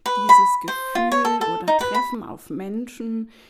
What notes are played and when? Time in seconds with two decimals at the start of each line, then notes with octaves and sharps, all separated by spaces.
0.06 B4
0.29 B5
0.68 C5
0.95 F4
1.12 C#5
1.25 A4
1.41 A4
1.68 D#4
1.80 B4
1.94 B5